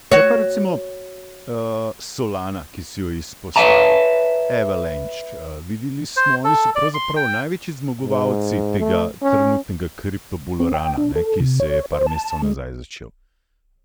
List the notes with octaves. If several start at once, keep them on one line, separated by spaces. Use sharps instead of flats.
F#4 C#5
B4 C#5 E5 A5 A#5
C5
A4
D5
C6
G5
G#2
A3
C#4
C4
G5
D4
A4
C3
C#5
C5
A5
G#3